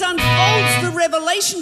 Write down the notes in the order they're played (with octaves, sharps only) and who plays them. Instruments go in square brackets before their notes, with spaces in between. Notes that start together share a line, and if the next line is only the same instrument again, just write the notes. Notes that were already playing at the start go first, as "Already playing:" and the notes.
[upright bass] A#2 D3 [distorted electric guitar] B3 D#5